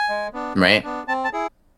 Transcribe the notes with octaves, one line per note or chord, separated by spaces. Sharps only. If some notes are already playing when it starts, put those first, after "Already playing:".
Already playing: G#5
G#3
B3 D4
G#3
B3 D4
C4 A5
A5
E4 G#4